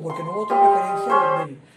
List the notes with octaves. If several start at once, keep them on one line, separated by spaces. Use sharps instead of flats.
C6
G3 D#5
C#4 C5